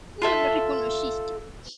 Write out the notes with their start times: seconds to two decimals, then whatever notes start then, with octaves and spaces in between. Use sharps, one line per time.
0.22 F4 A4 E5 F#6